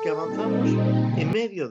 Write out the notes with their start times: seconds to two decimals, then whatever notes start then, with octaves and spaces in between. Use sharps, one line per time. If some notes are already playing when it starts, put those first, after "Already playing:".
Already playing: A4
0.22 A#2 G3 C4 D#4
0.98 C#3 F#3 A#3 G#4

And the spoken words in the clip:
que avanzamos en medio